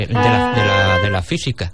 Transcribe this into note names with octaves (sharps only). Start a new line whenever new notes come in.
B3 G#5
C5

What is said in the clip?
la, de, la, de la física.